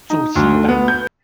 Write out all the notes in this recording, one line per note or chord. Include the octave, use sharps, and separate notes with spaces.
D#4
D2
A3
B3
G6